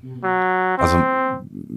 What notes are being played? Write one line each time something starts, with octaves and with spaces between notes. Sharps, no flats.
F#3
C4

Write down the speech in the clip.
Mhm. Also